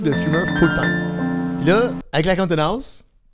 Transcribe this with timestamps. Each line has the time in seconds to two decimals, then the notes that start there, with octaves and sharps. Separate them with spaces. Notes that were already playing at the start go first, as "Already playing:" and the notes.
Already playing: A3
0.12 F2 A6
0.33 A6
0.48 D3 A6
0.56 G6
0.63 F6
0.70 G6
0.83 F3 A6
1.19 C4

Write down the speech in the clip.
de streamers full-time. Puis là, avec la Content House,